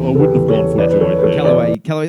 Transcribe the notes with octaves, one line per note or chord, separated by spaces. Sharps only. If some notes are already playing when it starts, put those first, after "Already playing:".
Already playing: E2
C#3 A4
G4 B4
E2
A4 C#5
E2
E3 B4 D5
B4
E2 A4 C#5
B4
E3 A4 C#5
E2 B4 D5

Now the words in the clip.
I wouldn't have gone Yeah, FootJoy. And yeah. Callaway, Callaway.